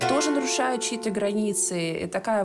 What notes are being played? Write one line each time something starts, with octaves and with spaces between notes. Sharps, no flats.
A3 F4 F#4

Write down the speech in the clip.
тоже нарушаю чьи-то границы. И такая